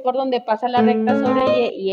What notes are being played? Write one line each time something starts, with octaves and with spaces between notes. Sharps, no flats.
A3
C#4
C4
D#5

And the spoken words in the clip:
por donde pasa la recta sobre Y y